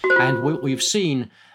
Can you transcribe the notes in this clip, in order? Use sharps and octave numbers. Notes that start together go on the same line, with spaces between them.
F#4
C5
F4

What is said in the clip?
And what we've seen